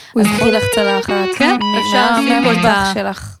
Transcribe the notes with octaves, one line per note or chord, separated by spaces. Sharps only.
G#3
B4
A#4
F#4
B3
B5
C#4
F3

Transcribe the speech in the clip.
אז קחי לך צלחת, כן, מ- אפשר מה- לשים פה את מהמטבח ה- שלך.